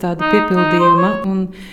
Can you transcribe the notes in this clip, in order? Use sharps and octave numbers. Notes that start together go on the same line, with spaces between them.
D#4
D#4
C5
C#5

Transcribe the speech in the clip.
tāda piepildījuma un,